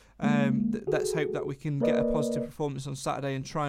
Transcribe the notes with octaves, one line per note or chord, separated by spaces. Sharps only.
G#3 A#3
F#4 G#4 A4
A#3 A#4 B4 D5 D#5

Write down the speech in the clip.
um, th- let's hope that we can get a positive performance on Saturday and try